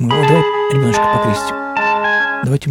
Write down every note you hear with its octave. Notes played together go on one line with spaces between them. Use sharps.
G#4 B5
A5
B5
G#4
G#3 A5
C#4
G#3 A5
G#5
C#4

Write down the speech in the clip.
мы, ой, давай ребеночка покрестим. Давайте